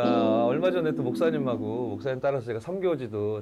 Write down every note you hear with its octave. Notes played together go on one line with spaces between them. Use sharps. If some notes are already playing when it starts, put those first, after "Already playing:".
G#3 B3 C4 E4